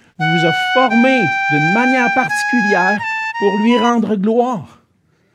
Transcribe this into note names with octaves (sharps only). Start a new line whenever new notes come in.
F#5
G5
G#5
A#5
A5
A#5
B5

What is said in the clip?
vous a formé d'une manière particulière pour lui rendre gloire.